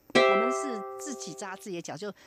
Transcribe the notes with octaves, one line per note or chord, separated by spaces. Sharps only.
G4 C5 E5